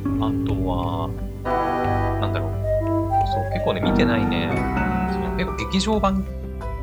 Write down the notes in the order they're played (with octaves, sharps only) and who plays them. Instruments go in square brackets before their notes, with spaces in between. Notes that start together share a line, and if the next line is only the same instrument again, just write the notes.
[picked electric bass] D1 C#4
[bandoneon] B2 G4 D#5 [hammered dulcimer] B3 E4 F#5
[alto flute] D#5
E4
G5
C#5
D#5
[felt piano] B2 E3 G3 A#3
C2 F#4 C#7
D2 F#3 F#6 E7
D6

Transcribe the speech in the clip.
あとは、なんだろう。そう、結構ね見てないね、その結構劇場版